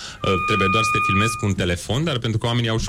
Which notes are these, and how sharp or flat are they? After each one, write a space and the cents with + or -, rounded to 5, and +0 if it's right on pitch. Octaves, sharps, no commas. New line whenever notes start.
D#6 -30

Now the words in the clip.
Uh, trebuie doar să te filmezi cu un telefon, dar pentru că oamenii au și